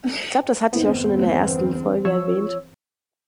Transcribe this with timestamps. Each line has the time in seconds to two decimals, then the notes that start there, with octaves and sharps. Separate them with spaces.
0.73 G1 E2 B3 C4
2.05 F3 C#5 E6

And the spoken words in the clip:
Ich glaube, das hatte ich auch schon in der ersten Folge erwähnt.